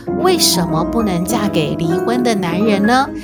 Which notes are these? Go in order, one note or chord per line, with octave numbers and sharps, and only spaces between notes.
F2 D3 G3 F4
F4
E4
D#4
G2 E3 G#3 E4
F4
F#4
G#2 F3 G#3 D#4
C#4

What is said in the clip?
为什么不能嫁给离婚的男人呢？